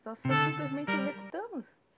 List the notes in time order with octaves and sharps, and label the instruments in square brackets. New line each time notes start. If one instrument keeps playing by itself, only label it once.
[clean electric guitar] C3
[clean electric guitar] D3 [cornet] A4
[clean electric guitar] G3 [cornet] A#4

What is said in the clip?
Nós simplesmente executamos.